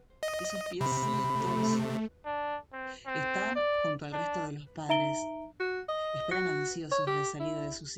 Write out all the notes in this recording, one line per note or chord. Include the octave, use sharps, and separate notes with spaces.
D#5
C3 B5
A3
D4
C4
C4
D5
D4
D#4 E5 A#5 D7 G7
F#4
D#5
F#4
C#5
G4
E4